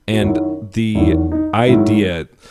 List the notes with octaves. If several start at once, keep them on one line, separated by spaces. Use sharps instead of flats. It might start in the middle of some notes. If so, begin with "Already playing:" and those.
F#4
F#2 D#3 F#3 E4
E2 D#3 F#3 E4
D#4
G#2 D#3 F#3 E4